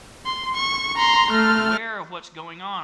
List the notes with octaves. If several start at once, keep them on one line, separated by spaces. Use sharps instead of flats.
C6
C#6
A#5 C6
A3 F6